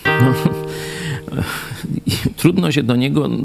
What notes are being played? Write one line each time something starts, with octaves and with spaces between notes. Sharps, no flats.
D#3 G4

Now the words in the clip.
no, trudno się do niego